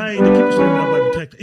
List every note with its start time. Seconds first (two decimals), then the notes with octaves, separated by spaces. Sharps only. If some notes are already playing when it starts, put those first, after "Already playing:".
0.17 G3 B3 D4 B4
0.56 E3 G3 C#4